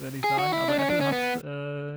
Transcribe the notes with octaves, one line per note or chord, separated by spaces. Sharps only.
G#4
F#4
E4
D4
C#4
D4
C#4
B3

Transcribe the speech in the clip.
ehrlich sagen. Aber Apple hat äh,